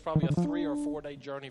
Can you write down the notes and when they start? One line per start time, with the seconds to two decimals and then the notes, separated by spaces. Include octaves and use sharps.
0.15 D#3
0.23 E3
0.30 D3
0.37 F3
0.44 D4